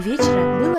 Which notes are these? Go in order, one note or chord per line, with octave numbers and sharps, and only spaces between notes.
G2 D3 B3